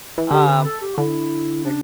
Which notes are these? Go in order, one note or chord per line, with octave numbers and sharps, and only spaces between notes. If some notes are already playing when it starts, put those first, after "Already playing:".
E3
D3 G4
B4
A4
G4
F#4
D3 E4
C#3 D4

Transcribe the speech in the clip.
Um, next